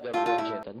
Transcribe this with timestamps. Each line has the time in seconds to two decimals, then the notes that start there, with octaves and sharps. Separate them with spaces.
0.13 A2 F4
0.17 G3
0.26 F4
0.38 E4